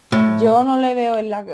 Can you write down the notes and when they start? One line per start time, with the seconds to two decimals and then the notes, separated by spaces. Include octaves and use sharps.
0.12 A2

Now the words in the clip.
Yo no le veo el la...